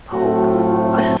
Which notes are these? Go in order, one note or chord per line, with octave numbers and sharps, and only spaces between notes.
A2 F#3 A3 C4 F#4
F4